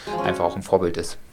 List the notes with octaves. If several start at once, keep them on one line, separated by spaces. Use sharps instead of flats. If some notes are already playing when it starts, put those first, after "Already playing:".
G#3
F3
C#4
F#4